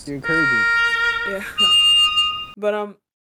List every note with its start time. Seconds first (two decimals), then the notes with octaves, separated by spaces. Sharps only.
0.25 A#4
1.58 D#6 F7